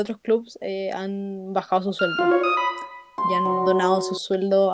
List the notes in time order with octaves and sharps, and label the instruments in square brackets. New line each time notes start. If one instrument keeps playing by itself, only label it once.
[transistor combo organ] F6
F4
C#5
D#6
B5
[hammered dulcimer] C6
F#3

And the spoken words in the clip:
otros clubes eh, han bajado su sueldo y han donado su sueldo